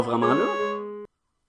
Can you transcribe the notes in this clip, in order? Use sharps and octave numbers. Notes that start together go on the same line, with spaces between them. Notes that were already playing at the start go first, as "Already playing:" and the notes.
Already playing: B3
G#3 C#5
G#3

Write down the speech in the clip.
vraiment là?